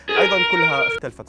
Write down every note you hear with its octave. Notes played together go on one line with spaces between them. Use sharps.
G#4
A#4